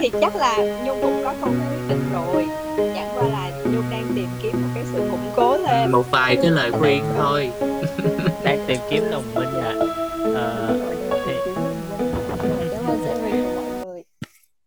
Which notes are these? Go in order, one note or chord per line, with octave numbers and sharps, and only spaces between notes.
G#3
G#3
C#4
B2
C#3
D#4
G#3
C#3
B2
B2
B2
G#3
F#4
F#4
C#4
A2
G#3
C#4
G#3
G#3
A3
E4
E4
A3
B3
C#5
E3
B3
B3
D#4
B3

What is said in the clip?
thì chắc là nhung cũng có câu quyết định rồi chẳng qua là nhung đang tìm kiếm một cái sự củng cố thêm một vài cái lời khuyên thôi đang tìm kiếm đồng minh dạ. ạ à. Đúng rồi đang tìm thì... kiếm đồng minh. Rồi cảm ơn sharing của mọi người.